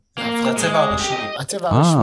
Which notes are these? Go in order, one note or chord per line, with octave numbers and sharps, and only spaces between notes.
A#3
G#3
G4
D#5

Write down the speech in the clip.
זה הצבע הרשמי. הצבע הרשמי.